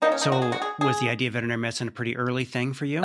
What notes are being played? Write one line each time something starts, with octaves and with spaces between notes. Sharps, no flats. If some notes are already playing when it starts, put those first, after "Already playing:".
D#3 F#3 A#3 D#4
C#4
D#4
F#4
G#4
F#4
G#4
G#4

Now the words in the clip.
So, was the idea of veterinary medicine a pretty early thing for you?